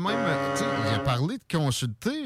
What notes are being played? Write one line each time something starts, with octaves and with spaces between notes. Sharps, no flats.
G2 C#3